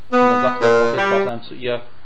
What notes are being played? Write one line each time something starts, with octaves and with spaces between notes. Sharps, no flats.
B3
A#2
G3